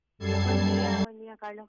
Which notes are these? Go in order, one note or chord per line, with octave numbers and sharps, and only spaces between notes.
F#2 G3 A4 A5 G#6 C7